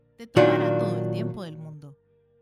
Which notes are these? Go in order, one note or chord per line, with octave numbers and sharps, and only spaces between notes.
A#2 D#3 F#3 D4 F4 F#4